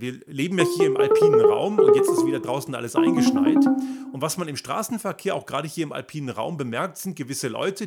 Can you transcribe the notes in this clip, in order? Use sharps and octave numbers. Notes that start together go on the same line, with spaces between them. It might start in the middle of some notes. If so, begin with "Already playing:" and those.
F4
G4
G#4
A4
G#4
A4
G#4
G4 A4
G#4
G4
F4
E4
E4
C4
B3
C4
C#4
D#4
C#4
C4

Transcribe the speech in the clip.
Wir leben ja hier im alpinen Raum und jetzt ist wieder draußen alles eingeschneit. Und was man im Straßenverkehr auch gerade hier im alpinen Raum bemerkt, sind gewisse Leute,